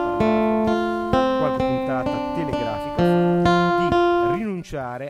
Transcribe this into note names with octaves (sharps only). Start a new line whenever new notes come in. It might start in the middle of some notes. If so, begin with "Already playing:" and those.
Already playing: D4 F4
A3
F4
C4
C4
D4
D4
F3
F4
F4